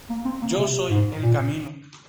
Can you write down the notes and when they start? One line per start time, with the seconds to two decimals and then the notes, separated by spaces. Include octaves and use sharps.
0.10 A#3
0.25 C4
0.42 A#3
0.58 C3
0.90 G#2
1.22 A#2